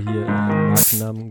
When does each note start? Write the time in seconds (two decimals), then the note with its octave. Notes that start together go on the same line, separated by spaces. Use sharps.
0.07 F4
0.28 G#2
0.49 D#3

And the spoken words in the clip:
hier äh, Markennamen